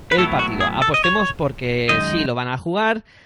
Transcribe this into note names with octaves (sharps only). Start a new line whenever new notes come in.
B4
A2 F#3 B3 E4 A4
F#4
G#4
A4
D#5
C#5
F#2 D#3 G#3 D#4 D#5